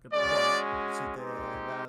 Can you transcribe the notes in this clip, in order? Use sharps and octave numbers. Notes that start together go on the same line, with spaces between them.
G#3 C#4 F#4 D5
G#3 C4 D#4 G4